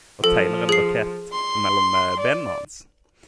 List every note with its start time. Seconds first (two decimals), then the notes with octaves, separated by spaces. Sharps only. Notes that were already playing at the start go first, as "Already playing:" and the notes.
0.24 F3 A4
0.69 G#4 C7
1.32 C6
2.20 D5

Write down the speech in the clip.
og tegner en rakett mellom eh, benene hans.